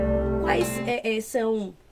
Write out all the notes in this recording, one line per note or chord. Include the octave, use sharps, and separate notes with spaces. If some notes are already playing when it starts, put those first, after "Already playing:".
Already playing: C2 C3 G3 A3
C4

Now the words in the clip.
quais é, é, são